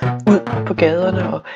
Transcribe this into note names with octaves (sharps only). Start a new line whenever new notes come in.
B2
A#2
A#2
A2
G#2
A2
G#2
A2